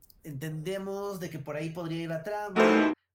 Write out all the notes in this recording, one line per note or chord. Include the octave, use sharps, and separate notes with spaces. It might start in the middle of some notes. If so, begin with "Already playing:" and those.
G2 B2 E3 A3 D#4 F#4 A#4 C5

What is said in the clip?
entendemos de que por ahí podría ir la trama,